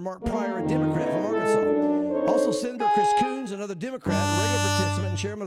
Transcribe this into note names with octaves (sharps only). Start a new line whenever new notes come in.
G3 A3 A#3
F2 D#3
A2 C#3 B3 D#4
G#3 E4 A4
F#2 D4
C4 D4 D#4 A4 C5 C#5
G#4
G2 D4